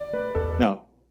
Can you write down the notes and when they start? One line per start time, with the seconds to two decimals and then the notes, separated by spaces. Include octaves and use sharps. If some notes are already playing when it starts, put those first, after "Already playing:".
Already playing: D5
0.13 A3 B4
0.35 E2 A4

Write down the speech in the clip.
Now,